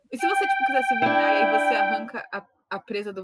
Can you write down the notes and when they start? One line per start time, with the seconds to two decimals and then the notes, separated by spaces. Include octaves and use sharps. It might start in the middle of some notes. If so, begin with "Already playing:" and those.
0.20 G5
1.02 D4 E4